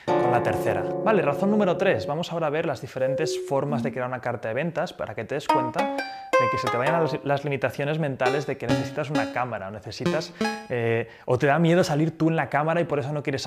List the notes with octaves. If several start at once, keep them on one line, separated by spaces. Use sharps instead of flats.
D3 F3 F#3 C#4
C5
F#4
A#3
D#4
C#4
G5
C5
G#4
C3
G4
C3 C#4
C#4
F3
A3 G#5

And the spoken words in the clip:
con la tercera. Vale, razón número tres, vamos ahora a ver las diferentes formas de crear una carta de ventas para que te des cuenta de que se te vayan las, limitaciones mentales de que necesitas una cámara o necesitas eh, o te da miedo salir tú en la cámara y por eso no quieres